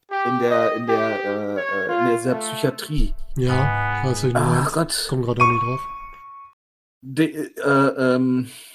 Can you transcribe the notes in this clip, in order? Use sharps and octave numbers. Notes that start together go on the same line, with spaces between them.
G4
D#5
G4
C#5
F4
A3
G#2 G#3 B3
C#6 D#7